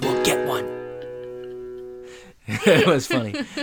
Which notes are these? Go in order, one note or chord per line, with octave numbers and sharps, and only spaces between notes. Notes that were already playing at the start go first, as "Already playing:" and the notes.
B2 D#4 G#4 A5